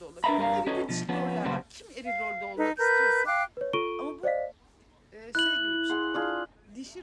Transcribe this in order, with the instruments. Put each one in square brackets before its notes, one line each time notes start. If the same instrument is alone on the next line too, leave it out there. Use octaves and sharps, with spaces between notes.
[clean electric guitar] D4 A#4 B4 E5 A#5 B5
G2 G3 A#4 B4 F5 A#5
C#4 F#4 A4 B4 C#5 D#5
B2 F3
F3 B3 C#4
F#2 A#2 C#3 G3 B3 C5
[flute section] F5
D#4 A4 B4
A#4 B4 G6
F5 G5 D6 F#6
[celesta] B4 C#5
F4 A4 C#6 D7 D#7 G7
C5 D5 D#5 F5 B6
[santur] E4 [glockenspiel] F#6 F#7
[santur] G#4 F#5 C6
D4 F4 G#4